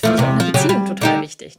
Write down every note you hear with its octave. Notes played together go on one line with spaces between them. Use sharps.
E2 F3 A3
E2 C3
F3
C#3 F#3 G4
G3
D3 D#4 G4